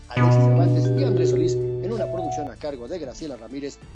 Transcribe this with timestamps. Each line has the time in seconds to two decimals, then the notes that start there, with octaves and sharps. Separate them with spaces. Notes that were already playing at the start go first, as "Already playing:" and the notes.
0.17 B2 B3
0.37 C#4
0.56 D4
0.85 G4
0.97 F#4
1.17 F#4
1.98 E5
2.18 F#5